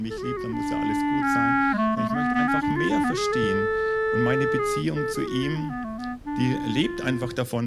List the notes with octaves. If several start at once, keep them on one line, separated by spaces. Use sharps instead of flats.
A4
F#4
G#4
F#4
D4
C#4
G#3
A3
A3
A3
B3
B3
C#4
D4
F4
D4
B3
F#4
G#4
A4
G#4
A4
G#4
F#4
F4
D4
B3
A3
B3
D4
F4